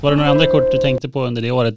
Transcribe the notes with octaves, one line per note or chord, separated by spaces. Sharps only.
C#4
D4
C5
E4